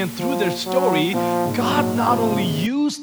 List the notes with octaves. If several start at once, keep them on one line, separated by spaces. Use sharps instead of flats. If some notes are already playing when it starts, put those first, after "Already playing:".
Already playing: A#2
F3
F#3
A#2 F3
G#2
F#3
G#2
A#2
C3 F3
C#3